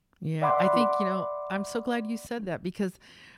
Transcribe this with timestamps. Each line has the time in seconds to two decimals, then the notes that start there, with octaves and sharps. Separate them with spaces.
0.42 D5 E5 F#5 B5 C6 D6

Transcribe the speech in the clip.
Yeah, I think, you know, I'm so glad you said that because